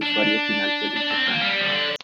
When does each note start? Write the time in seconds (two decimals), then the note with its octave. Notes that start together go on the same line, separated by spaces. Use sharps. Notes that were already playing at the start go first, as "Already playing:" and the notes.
0.02 D4
0.97 D4
1.11 C4
1.27 A#3
1.42 G3
1.61 F3
1.66 D3